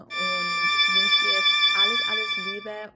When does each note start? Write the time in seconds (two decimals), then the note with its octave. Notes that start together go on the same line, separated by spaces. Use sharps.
0.13 D6 A6